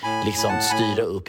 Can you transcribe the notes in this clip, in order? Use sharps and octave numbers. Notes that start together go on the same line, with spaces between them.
A2 G#5 B5
A2
B5
A2 F#5 A5
A2 G#5 B5
B5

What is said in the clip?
liksom styra upp